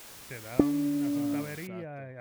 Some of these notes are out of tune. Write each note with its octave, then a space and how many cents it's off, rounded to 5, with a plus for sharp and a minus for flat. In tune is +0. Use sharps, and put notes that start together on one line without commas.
D4 -35